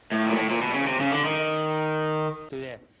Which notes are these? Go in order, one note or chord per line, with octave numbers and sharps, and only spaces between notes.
A2
A#2
A2
A#2
B2
C#3
C3
C#3
D3
D#3